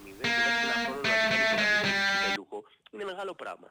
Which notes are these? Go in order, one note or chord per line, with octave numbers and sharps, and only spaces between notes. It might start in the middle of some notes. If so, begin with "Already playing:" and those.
A#3
A3
A3
G#3
G3